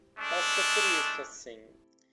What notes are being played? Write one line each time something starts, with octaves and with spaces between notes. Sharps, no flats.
G#3 A3 D4